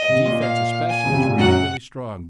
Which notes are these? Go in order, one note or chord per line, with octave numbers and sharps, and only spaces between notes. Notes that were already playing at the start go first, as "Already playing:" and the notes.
Already playing: D#5
C3
A#2
F5
G#5
C#3
C3
A#2
G#2
F#2 F#5